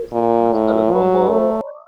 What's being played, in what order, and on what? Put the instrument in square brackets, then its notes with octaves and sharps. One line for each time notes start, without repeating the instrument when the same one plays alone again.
[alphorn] A#2
A2
F#3
A3